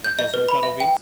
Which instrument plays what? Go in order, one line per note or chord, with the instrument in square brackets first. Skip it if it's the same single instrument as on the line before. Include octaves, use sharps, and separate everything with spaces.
[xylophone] G6
D#5
B4
B5
E5
G5